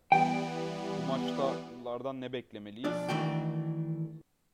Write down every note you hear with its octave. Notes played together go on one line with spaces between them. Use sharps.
E3 G3 B3 G5
B1 F3 D4 D5
D#3 E3 A3 D4 F#4 G5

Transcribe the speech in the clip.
Bu maçlardan ne beklemeliyiz?